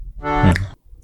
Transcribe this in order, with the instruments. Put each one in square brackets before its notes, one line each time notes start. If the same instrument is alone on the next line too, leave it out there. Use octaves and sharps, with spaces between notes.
[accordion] D3 F#3 D4 A4